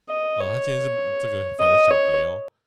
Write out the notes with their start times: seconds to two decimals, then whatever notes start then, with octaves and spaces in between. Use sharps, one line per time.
0.09 D#5
0.40 C#5
1.60 D#5
1.90 C#5